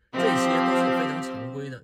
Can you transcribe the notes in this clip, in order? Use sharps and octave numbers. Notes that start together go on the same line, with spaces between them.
F3 C4 G4